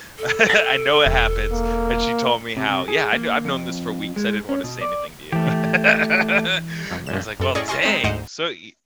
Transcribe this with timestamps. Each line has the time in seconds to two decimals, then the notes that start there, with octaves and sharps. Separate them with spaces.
0.19 A4
1.06 E1
1.52 A#3
2.57 C3
2.69 C3
2.88 G#4
3.13 A#3
3.45 F2
4.16 G#3
4.49 C#4
4.64 B2
4.81 D5
5.33 E3 A3 G4
7.06 E7
7.40 F#2 A4
7.55 A2 C#4 G#4 D5 D#5 C#6
7.68 D#5 G#5 C6 C#6 F6 A6
7.83 G#3 C4 D#4
8.04 D2 G#2 C5 D#5 F#5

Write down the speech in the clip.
I know it happens." And she told me how, yeah, I knew I've known this for weeks. I didn't want to say anything to you. Oh, I was like, "Well, dang." So,